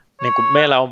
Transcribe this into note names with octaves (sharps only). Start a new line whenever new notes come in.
C#5
F#5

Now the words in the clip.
niin kuin meillä on